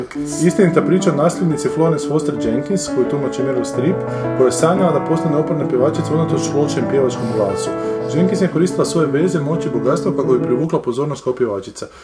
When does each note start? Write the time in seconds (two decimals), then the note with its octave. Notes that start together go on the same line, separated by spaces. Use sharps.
0.15 D3
0.32 E4
0.48 E4
0.66 E4
0.82 D3
0.99 G3
1.17 G3
1.34 D3
1.51 A4
1.69 A4
1.86 A4
2.03 D3
2.20 D3
2.36 D4
2.53 D4
2.71 D4
2.88 C#4
3.05 A3
3.22 C#4
3.39 C#4
3.56 C#4
3.74 B2
3.90 A3
4.07 B2
4.24 E4
4.41 B3
4.59 B3
4.77 F#3
4.93 E4
5.11 E4
5.27 D3
5.45 D3
5.62 E3
5.79 A2
5.96 A2
6.13 A2
6.29 E3
6.47 E3
6.65 C#4
6.81 G3
6.98 B2
7.15 B2
7.33 A4
7.49 A4
7.66 E4
7.84 A3
8.00 B2
8.18 A3
8.36 A3
8.52 C#3
8.70 A3
8.87 A3
9.04 C#3
9.21 A3
9.37 C#3
9.56 A3
9.73 C#3
9.89 A3
10.06 C#3
10.24 E3
10.41 E3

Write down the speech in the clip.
Istinita priča o nasljednici Florence Foster Jenkins, koju tumači Meryl Streep, koja je sanjala da postane oporna pjevačica unatoč lošem pjevačkom glasu. Jenkins je koristila svoje veze, moći i bogatstvo kako bi privukla pozornost kao pjevačica.